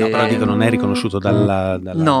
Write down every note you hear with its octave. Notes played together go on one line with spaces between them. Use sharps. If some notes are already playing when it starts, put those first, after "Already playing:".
A4 D5 F#5
B3
A#2 D#4 E4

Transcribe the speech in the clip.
No, però dico, non è riconosciuto dalla, dalla, no.